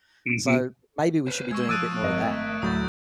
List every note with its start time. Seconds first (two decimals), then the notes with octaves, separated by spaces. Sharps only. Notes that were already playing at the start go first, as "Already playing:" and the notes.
1.27 B4 C5
1.51 G#3 C#6 E6 G#6
1.69 F3 D#6 E6 F#6 A6 D7 D#7
2.02 G#1 D#5
2.24 A3
2.62 D2 A2 F#3 D#6 G6 A6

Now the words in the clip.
Mhm. So maybe we should be doing a bit more of that.